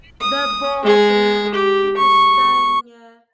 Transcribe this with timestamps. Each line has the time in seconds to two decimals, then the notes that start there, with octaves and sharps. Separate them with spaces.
0.21 D#6
0.83 G#3 G#4
1.54 G4
1.97 C#6